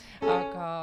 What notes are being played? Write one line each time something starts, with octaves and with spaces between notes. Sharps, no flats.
C#4 A4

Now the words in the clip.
aga